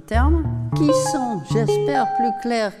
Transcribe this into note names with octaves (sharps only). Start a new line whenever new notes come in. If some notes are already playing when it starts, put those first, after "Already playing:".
D2
A#2
D3
C5
G#5
D3
G#4
G5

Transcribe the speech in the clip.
termes, qui sont, j'espère, plus clairs